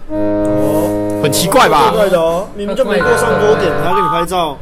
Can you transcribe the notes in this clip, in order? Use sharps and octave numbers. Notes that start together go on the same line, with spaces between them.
G#2 D#4
G2 D3 C6 F6 F#6
A5 D6 D#6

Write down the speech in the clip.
哦，很奇怪吧？怪的哦，你们就没过上钩点，他要跟你拍照。